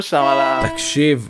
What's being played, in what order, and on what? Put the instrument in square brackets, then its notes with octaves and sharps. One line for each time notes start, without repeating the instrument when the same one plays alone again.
[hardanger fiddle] E4